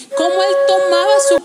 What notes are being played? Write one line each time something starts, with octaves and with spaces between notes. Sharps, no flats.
C#5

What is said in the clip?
cómo Él tomaba su